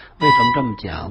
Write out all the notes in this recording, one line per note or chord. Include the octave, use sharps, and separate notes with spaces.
B5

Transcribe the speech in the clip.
为什么这么讲？